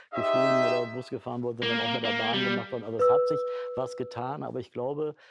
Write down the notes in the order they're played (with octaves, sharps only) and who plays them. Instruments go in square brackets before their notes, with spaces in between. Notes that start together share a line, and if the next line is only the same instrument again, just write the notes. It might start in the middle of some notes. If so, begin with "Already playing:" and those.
[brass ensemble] D#4 G4 G#4 C5 D#5 E5
[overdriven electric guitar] A#3
A#3
G3
[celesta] B4 E6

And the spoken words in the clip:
geflogen oder Bus gefahren wurde, sind dann auch mit der Bahn gemacht worden. Also es hat sich was getan, aber ich glaube,